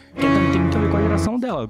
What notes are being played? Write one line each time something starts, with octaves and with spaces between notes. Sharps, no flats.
F2 C#3 E3 C#4